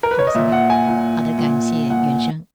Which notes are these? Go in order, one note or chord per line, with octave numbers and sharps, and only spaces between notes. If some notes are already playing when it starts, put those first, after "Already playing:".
A#4
B4
C#5
D#5
A#2 E5
F#5
G#5
A#2
A#2
A#2 F#5